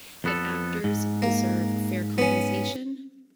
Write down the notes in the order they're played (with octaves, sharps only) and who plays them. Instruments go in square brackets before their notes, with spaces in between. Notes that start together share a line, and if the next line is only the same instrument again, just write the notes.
[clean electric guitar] F2 B3 A4
G#2
[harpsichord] A#3
B3 C#4